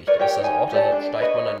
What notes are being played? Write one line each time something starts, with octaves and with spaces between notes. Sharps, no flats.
A#4 B4 C#5 D5
G4 A#4 C#5 G5
D#4 G#5
G4 A4 D5 A5
D4
B4 C#5 D#5